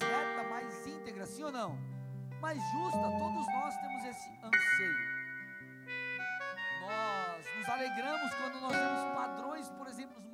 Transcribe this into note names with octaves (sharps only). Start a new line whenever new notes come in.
A#3 G4
C3
A5
F#2 G#3 D#5
F#5 G5
F#6 A#6 C7 C#7
B4
F#5
C#5
A#5
A4
B4
G5
F5
C#5
C#4 F#4